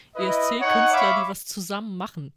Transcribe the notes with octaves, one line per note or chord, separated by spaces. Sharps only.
E4 B4 D#5
D#4 C#5 F#5
C#5 E5 F5 B5 D6